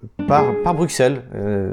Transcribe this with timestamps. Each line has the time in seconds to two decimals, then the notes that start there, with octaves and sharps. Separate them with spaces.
0.19 D4
0.28 A3
0.37 G#4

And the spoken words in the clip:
par, par, Bruxelles.